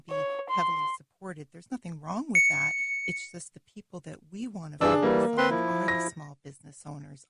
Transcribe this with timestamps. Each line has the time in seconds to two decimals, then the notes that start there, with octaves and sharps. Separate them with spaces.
0.10 C#5
0.50 C6
2.35 C#7
4.81 G2 E3 D4 G#4 E6
5.03 E3 G3 A#3
5.38 C4 B4 C6
5.50 F3 E4
5.88 A#6